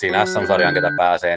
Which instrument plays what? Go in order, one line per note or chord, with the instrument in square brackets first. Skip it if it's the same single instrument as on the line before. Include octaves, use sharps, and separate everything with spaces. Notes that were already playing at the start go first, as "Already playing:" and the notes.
[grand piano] F#3 [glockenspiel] B6
[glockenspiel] F#6
[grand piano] G#3
[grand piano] G3 [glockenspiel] G6
[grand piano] F#3
[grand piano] D3 [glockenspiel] G6
[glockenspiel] F#6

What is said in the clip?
siinä SM-sarjaan, ketä pääsee,